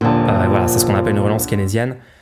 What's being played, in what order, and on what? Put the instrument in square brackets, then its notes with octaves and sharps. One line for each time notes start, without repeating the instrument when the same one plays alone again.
[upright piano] D#1 D3 [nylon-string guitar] A#2 F3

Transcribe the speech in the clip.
Euh, et voilà, c'est ce qu'on appelle une relance keynésienne.